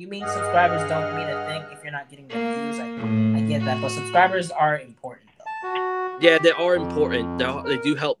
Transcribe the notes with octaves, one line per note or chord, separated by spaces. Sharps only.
G2 G#4 D#5 F#5 F6
A#3
A2
F#4
A5
F#4
G4
F2
A#4